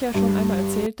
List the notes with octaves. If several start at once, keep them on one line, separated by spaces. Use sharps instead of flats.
G2